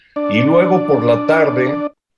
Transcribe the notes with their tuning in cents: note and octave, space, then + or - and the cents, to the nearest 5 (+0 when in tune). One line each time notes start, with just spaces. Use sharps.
D4 +0 D5 +0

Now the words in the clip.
Y luego por la tarde